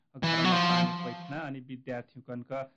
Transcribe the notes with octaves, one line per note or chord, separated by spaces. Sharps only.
E3
F#3
F3